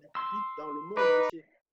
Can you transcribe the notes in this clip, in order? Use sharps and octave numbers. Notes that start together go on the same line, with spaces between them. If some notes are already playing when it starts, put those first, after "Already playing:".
C6 E6
D#4 B4 D6